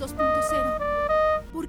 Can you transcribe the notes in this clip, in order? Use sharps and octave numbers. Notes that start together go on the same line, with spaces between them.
D#5
D#5
D5
D#5